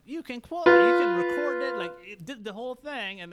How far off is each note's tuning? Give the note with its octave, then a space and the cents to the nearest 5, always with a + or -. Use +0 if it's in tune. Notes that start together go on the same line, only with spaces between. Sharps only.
F4 +0 B4 +0